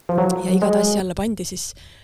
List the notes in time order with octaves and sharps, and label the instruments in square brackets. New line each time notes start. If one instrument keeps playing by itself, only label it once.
[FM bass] F3
F#3
G#3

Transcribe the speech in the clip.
ja iga tassi alla pandi siis